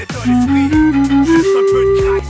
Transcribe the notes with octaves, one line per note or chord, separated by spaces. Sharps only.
B3
C#4
D#4
C#4
C#4
E4
G4